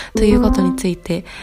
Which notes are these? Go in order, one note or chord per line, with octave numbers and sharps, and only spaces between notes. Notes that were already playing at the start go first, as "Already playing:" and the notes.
A3
B3
C4
C4